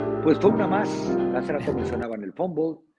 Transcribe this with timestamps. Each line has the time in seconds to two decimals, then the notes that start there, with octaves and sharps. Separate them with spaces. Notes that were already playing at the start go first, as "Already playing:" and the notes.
Already playing: A#1 A2 A3 D4 G4
0.44 C3 D#3 G3 A#3 D#4
1.05 C2 C3 F3 C4 F4
1.66 F1 D#2 D3 F3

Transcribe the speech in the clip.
Pues fue una más. Hace rato mencionaban el fumble,